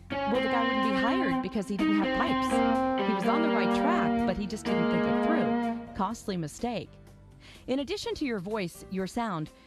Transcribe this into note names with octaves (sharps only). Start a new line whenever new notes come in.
C#4
C4
D#4
C4
C4
A#3 C4
G3
G3 A#3
G#3 A#3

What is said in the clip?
well, the guy wouldn't be hired because he didn't have pipes. He was on the right track, but he just didn't think it through. Costly mistake. In addition to your voice, your sound,